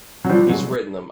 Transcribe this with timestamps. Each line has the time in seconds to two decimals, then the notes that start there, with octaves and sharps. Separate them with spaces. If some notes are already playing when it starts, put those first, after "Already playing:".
0.25 F#3
0.29 F3 G3
0.49 F#3 G#3